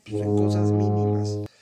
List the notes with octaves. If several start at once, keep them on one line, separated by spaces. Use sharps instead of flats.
G#2